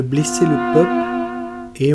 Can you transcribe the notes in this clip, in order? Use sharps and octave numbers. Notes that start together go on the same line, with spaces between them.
B3 F4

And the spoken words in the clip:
blesser le peuple et